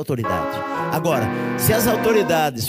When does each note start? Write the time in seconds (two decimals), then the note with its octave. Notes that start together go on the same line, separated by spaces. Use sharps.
0.24 G#3 C#4 E4 C#5
0.74 E3 F4 B4
1.12 B2 D#3 G3 B3
1.69 A#3 D#4 C5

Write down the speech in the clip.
autoridade. Agora, se as autoridades